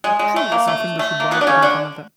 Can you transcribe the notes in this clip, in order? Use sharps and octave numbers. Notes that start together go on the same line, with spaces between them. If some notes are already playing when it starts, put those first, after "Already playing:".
G#3
G#3
A3
A#3
A3
A3
A#3
B2 B3
D4
C#3 C#4
D3 D4